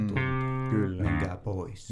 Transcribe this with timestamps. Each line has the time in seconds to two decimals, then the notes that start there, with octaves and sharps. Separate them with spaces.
0.16 C3
1.05 D#2